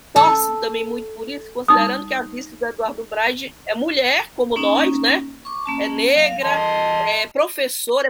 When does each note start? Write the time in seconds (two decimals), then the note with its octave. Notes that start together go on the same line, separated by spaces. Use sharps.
0.16 A4
1.68 D#4 D#6
4.56 A#3 C#4 D#4
5.45 C#6 D6
5.66 A#3 C#4 A5
6.16 F#3 F5
6.44 D#5 A5 C6